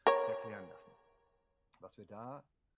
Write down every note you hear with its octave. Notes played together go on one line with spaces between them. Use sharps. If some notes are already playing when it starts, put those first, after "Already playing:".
A#4 C#5